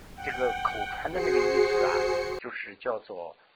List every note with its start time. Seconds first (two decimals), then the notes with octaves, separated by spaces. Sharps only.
0.15 F#5 G5
1.11 F#4 G#4 C5 C7 C#7